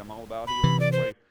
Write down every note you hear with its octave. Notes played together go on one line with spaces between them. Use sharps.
B5
C3 E3
D5
C5